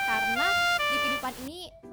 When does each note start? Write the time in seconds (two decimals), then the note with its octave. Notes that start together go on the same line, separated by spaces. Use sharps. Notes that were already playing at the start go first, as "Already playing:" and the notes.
Already playing: G5
0.36 F5
0.79 D5